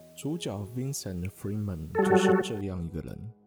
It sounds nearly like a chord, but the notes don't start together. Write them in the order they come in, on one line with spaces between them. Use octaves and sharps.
A4 G3 F#4 F#3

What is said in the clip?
主角 Vincent Freeman 就是这样一个人。